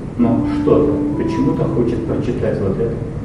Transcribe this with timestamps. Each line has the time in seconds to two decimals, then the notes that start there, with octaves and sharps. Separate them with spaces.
0.18 E4
0.26 D4
1.13 E4
1.55 E4
1.99 D4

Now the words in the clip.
Но что-то почему-то хочет прочитать вот это,